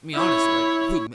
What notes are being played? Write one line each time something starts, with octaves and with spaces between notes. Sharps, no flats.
E4 C#5